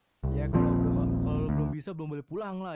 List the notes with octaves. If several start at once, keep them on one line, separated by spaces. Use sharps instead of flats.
C2
D#1 A#1 F3 C4
D2